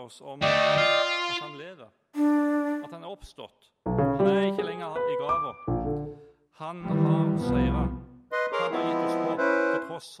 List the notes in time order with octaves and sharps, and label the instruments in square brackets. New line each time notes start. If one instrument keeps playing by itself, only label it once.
[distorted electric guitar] A3 F#4 [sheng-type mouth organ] D5 D#5 G5
[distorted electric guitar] F4
[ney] D4
[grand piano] B1
C#3
G3
G#4
B4
D6
A#1
D3
[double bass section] D#3 E3 G3
C2 F3 B3
[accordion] B4 D#5 C6
G#4 A#4 C#5 A#5 C6 D6
F3 G#3 B3 C4 E4
C#4 E4 B4 C5